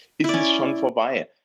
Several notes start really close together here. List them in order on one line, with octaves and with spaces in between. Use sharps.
E4 D5 C#4